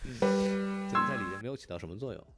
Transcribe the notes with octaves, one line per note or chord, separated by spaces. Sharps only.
G3 B4
C6 E6 G#6